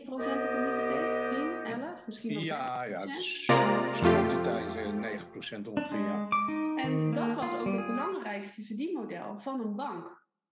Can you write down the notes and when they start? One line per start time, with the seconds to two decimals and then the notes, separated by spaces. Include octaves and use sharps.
0.18 C2 B3 G4 D#5
3.49 C3 G#3 A#3 F4 D5 A#5
4.02 F2 A3 F4 G4
5.77 D4
5.92 G#3
6.32 D6
6.48 D#4
6.84 D#3
7.13 A#3
7.42 F4
7.66 G3
7.78 G#4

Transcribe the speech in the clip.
9% op een hypotheek, 10, 11, misschien nog Ja, ja, dus rond die tijd 9% eh, ongeveer, ja. En dat was ook het belangrijkste verdienmodel van een bank.